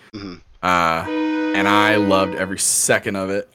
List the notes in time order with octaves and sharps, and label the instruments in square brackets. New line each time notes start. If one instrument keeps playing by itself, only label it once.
[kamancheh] D#4 B4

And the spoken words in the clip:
Mhm. Uh, and I loved every second of it.